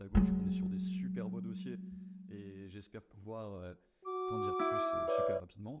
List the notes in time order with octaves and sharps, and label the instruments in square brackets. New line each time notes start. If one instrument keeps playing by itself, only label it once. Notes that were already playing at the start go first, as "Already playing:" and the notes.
[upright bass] F#3 G#3
[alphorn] F#4 [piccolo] D6
[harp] E4
[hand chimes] B4 C#5 D5